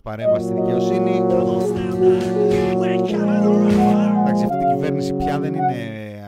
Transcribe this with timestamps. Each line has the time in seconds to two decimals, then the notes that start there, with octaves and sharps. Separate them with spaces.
0.22 A#2 F#3 D#5
0.57 D#5
1.29 C5
1.64 A#2 F#3 G#4
2.00 F#4
2.36 G#4
3.07 A#2 F3 G#3
3.42 G#4
3.78 F#5
4.14 F#5
4.49 C#3 F#3 F5
5.20 F#5
5.56 F#5